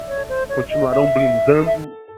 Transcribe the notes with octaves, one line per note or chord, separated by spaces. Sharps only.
C#5
C5
C#5
D#5
E5
E5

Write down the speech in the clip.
continuarão blindando